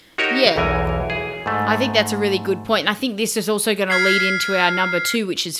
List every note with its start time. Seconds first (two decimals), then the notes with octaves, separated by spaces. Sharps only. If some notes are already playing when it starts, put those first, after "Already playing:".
0.18 D#4 F#4 G4 A#4 C#5 D#5
0.56 B1 E2 E3 A#4 G#5
1.10 G#4
1.46 G#2 A3
3.90 F6 G#6 B6 C7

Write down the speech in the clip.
Yeah. I think that's a really good point. And I think this is also going to lead into our number two, which is